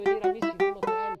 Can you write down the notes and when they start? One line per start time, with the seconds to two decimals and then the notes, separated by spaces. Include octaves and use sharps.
0.06 G4
0.24 F#4
0.42 E4
0.60 G4
0.83 B4
0.87 A4